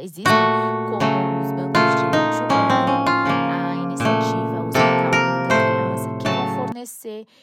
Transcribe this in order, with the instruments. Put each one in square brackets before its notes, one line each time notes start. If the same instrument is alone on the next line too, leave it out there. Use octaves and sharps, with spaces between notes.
[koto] A#2 A3 F#4
C#3 F#3 A3
A#2 A3 F4
D#4
A2 F3 A#3 C#4
C4
C#4
F4
C#3 F3 A#3
A#2
A3
C3 F3 A#3 A4
A#4
A2 A3 C5
C#3 F#3 A3 A5